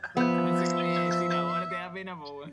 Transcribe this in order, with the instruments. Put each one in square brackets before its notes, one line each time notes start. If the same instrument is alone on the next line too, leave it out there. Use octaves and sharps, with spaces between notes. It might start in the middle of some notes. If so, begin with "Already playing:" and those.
[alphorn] F3 [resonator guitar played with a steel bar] B3 [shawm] E5